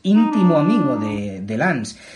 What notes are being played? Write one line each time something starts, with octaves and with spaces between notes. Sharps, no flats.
D#4
D4
D#4
D4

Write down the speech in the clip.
íntimo amigo de, de Lance.